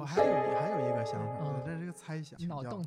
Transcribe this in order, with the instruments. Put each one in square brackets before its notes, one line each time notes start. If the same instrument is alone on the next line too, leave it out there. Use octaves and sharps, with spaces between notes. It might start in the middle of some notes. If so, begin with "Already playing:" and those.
[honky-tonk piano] C4 G#4 A4 D5 D#5